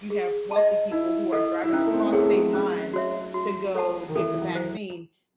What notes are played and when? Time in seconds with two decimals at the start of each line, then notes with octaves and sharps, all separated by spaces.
0.10 G#4
0.51 D#5 A5
0.91 D#4 E4
1.32 A4 D#5 F#5
1.63 E4
1.72 C#4 D#4
1.87 A3
1.93 C4
2.12 A3 G#4 C#5 F#5
2.26 G#3
2.33 F#3
2.53 C#4
2.94 F#4 C#5 E5
3.34 F#4
3.75 A4 C#5 F#5 A5
4.09 D#3
4.15 E3 A4
4.42 F#3
4.55 C5 F#5